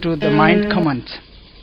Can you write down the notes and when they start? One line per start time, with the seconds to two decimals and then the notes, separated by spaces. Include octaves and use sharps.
0.22 G#3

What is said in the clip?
to the mind command.